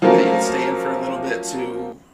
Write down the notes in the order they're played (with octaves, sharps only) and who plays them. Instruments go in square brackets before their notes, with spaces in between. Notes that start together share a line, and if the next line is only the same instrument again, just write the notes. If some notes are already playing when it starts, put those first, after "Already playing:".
[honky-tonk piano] F3 F#3 A3 A#3 C#4 A#4